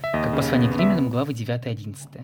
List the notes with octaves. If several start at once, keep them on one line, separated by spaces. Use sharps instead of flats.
E5
D#2 D#5
C#3
B3
B3
E5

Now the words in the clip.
как послание к римлянам, главы 9-11.